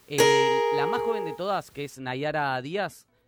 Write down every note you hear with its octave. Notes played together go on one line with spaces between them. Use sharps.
G#4 A#4